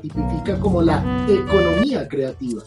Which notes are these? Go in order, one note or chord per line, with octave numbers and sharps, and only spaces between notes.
B1 A#3
F#1 B1
B3
D#2 D5